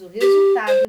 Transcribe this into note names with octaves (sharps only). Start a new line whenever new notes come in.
G4
C5